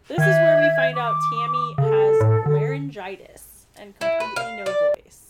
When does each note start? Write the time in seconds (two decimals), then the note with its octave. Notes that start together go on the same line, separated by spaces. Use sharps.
0.18 D#3 E5 G#6
0.93 D6
1.78 C#3 A4
2.21 A2
2.46 D3
4.01 E4
4.20 B4
4.36 F5
4.66 D5